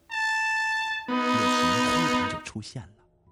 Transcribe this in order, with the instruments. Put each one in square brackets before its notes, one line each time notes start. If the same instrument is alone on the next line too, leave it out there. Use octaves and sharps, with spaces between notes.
[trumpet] A5
[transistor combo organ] B3 [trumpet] D#4